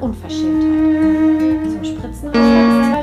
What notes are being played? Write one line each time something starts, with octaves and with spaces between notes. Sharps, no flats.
D#4
A#3 C#4